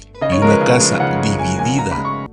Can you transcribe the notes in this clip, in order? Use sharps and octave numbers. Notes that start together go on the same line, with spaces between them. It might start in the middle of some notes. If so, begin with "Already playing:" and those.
C#3 D#5
C#5
F3 G#3 A#4
B4
C#3
F3 G#3
C#3 F#5
F3 G#3
C#3 G#5
F3 G#3 G#5
C#3 A#5
B5
G#3
C#6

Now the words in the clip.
y una casa dividida